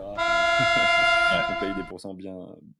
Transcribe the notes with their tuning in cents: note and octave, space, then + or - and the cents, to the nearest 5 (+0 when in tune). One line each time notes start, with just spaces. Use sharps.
E4 +45 F5 +0